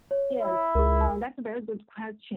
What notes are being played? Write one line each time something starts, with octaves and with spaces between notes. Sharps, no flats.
C#5
E4
C#2 G#4 A#4